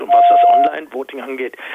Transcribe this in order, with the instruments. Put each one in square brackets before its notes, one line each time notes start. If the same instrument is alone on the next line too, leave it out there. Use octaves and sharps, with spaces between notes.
[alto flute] F5